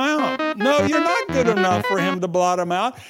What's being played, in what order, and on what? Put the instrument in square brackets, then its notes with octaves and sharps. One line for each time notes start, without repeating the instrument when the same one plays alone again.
[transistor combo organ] C4
D#4
G#4
G2
E4
C5
E2
F3
F#4
G#2
B4
C#4